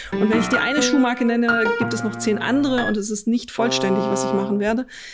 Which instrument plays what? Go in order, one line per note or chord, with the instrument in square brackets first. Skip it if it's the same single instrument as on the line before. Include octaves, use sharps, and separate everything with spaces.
[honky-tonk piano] G3
B1
F6
B3
F6
A#4
A#2
G#6
[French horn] C3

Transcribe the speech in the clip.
Und wenn ich die eine Schuhmarke nenne, gibt es noch zehn andere und es ist nicht vollständig, was ich machen werde.